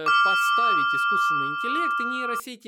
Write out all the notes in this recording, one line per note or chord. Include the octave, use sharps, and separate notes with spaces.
D6 F6